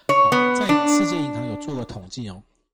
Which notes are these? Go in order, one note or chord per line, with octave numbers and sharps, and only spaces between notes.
C#5
B3
D4